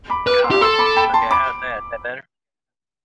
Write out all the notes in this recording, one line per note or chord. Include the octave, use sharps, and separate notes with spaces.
B5 D6
B4 D6 F6
C6 E6
G4
A4 C6 E6
B5 D6
G5 B5
A5 C6
B5 D6